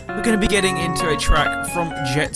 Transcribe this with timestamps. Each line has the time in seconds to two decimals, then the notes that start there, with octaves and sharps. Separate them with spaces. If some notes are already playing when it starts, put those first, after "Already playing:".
0.09 F#3 F4
0.55 C#3 F#4
1.00 A#3 C#5
1.23 C#5
1.45 C#4 F5
1.68 G#5
1.91 C#4 F#5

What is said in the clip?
we're going to be getting into a track from Jet